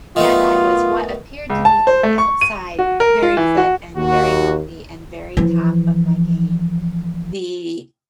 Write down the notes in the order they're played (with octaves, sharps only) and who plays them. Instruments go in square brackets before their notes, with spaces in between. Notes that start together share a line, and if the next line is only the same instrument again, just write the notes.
[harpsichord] D#3 A3 B3 [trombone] F4
[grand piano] C#2
A5
C5
A3
C#6
D#7
F#4
A#4
F4
E3
F#4
[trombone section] D#2 [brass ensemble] F#4
[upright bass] E3 F3